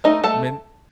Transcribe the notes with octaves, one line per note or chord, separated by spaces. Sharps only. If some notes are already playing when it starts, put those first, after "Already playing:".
A3 D#4 D#5
A3 A4 A5